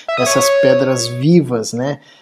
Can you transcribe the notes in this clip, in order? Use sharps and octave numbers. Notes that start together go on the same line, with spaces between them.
E5
D#6
C#5